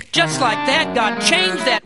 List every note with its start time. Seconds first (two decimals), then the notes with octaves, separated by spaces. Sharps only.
0.16 D#3
0.31 C3
0.46 D4
0.72 F#2
1.01 A#3
1.17 G#3
1.33 F#3
1.60 E4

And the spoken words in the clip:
just like that, God changed that